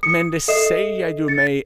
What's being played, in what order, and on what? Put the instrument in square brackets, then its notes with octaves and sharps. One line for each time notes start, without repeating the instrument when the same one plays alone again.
[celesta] D#6 C#7
A4 D#5 E5 D#6 C7 E7
A6 C#7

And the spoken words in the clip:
men det säger ju mig